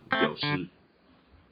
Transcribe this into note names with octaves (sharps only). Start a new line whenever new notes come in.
A3 C4
D3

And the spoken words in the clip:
表示。